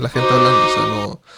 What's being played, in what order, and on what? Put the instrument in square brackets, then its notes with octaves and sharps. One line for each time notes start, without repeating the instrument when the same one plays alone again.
[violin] D#4 [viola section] F#4 C5 [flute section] D6